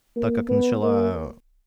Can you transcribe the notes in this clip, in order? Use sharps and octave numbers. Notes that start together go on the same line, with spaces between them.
A#3
B3
A#3